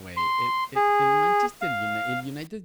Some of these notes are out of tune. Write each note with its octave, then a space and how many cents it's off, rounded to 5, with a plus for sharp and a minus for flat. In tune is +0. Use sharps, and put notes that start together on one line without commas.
C6 -5
G#4 -15
F5 +0